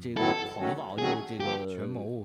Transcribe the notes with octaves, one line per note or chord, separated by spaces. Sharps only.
F#2 D#3 F#3 B3 E4 A4
D#3 F#3 A3 C#4 F#4
D#3 F#3 A3 C#4 F#4 G#4
D3 F3 A#3 G4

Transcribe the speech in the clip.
这个狂躁，又这个权谋。